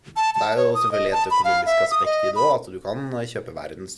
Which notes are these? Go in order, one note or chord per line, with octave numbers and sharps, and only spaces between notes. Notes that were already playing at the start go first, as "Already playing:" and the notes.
A5
A5
C#5
D#6
D#5
A5
B5
F5
E5
D#6
D#5
B5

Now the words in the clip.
det er jo selvfølgelig et økonomisk aspekt i det òg, at du kan kjøpe verdens